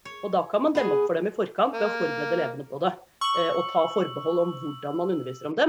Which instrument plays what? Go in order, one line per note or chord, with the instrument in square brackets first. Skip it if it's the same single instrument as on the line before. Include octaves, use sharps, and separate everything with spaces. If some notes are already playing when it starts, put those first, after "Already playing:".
[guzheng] C#5
B3 G#4 G#5
[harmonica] A#3
[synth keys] C#6 [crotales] E6 F#7